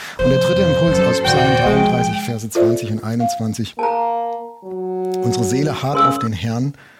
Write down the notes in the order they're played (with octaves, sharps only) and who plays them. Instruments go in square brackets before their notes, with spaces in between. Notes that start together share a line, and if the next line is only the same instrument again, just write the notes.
[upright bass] C3 F3 [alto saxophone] C5
[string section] F2
[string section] F#2 A4 [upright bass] F#3
[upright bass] D#2 A#2 [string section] F#4 C5 D5 [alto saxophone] G5
[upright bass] B1 F3 [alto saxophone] G#3 [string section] G5
[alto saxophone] G#3
[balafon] F4 A4 C5 D5 E5
F5
[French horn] A#3 [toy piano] A5 A#5
[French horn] F#3
[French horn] C#3 [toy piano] A#4 C6 E6